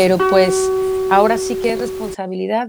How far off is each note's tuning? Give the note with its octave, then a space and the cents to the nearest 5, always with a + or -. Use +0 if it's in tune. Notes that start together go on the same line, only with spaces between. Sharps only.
F#4 +35